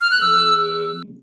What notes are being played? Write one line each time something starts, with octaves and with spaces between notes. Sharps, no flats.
F6
F#6
E6